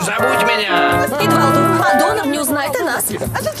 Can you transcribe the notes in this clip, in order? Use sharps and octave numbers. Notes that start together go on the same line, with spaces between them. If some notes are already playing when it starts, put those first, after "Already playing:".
G#4 D5 D#5 F5 A#5
D4 F4 G#4 C5 D#5 F5
A#2 D#3 A3 E4
D5 F#5 G5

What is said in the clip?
Забудь меня. Эдвалду, а донор не узнает о нас.